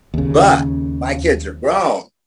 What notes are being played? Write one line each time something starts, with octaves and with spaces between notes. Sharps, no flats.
D#2 C#3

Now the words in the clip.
But my kids are grown